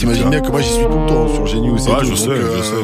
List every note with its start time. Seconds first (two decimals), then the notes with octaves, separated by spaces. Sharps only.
0.10 C4
0.49 A#3
0.87 D#3
1.26 D3
1.64 C3
2.03 D3